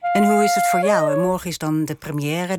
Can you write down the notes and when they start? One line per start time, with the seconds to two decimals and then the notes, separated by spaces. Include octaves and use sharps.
0.04 F5
0.83 C#5
0.88 D#5
1.09 C#5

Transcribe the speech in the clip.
En hoe is het voor jou? Morgen is dan de première.